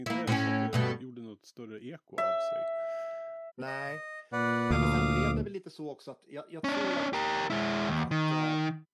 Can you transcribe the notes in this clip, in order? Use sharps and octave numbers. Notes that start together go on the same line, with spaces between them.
A#3 E4
A2 C#4
G2 B2 A3
E5
D#5
A#2 B4 D5 F#5
D2 F5 D6 D#6
C#4 D4
G4 A#4
G#3 E4
D#2
D#3